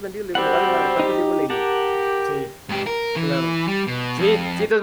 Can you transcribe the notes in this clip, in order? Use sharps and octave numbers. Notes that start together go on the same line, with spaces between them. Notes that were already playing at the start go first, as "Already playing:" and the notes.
G3 C4 F#4 F#5
D#4 G4
G4 A#4 F#5 A5
G#2 G4
A#4
E3
G3
B2
F2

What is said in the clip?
vendidos? Le digo, me vale madre, ¿cuántos llevo leídos? Sí, claro. Sí, sí, entonces